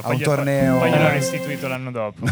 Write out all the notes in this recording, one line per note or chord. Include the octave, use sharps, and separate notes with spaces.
F3 C4 C5